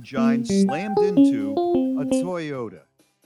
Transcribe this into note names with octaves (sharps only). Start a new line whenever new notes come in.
A#3
G3
G5
G#4
C#4
F4
C4
C4